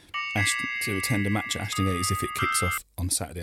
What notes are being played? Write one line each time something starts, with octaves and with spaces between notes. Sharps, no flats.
D6 A#6 C#7 F7 F#7
G#6 B6 C7 E7
C7
D#6
D6 E6 F6 G6 C7 F#7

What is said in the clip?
Ashton, to attend a match at Ashton Gate is if it kicks off on Saturday